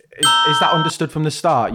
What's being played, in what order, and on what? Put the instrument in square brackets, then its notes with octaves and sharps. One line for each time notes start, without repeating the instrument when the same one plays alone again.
[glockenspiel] A#5 E6 G6 G7